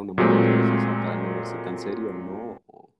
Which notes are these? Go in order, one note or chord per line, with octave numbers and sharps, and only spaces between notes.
A#2 F#3 G#3 A3 C4